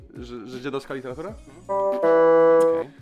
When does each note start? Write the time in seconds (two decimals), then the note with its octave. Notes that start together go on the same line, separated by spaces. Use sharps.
1.69 G3
2.03 E3